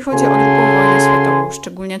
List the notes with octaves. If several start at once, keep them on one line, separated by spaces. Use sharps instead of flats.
C#3 F#4 A4 G#5 C6